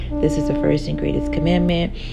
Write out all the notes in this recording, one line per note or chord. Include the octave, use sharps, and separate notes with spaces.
D4
D4